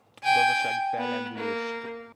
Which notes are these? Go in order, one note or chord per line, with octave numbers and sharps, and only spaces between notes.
G5 G#5
B3
A#3